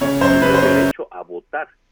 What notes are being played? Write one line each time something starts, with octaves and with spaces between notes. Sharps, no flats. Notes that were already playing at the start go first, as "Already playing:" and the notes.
C#3 C#5
F#2 C5
C#3 B4
C5
C#3 C#5